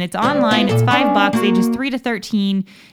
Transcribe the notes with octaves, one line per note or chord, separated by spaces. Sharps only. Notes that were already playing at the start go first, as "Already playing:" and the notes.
D2 G3 C4
B3 E4 F4
A#2 A4
B3 C#4 D4
A#3 F#4